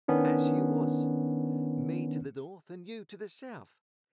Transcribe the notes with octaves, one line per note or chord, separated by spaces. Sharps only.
D#3 B3 C#4 D4